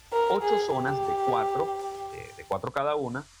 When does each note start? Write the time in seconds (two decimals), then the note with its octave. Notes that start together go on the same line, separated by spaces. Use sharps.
0.13 A#4
0.43 G#4
0.73 G4